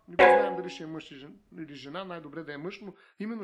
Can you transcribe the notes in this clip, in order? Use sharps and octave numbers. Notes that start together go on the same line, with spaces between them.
C#4 F#4 B4 C5 G#5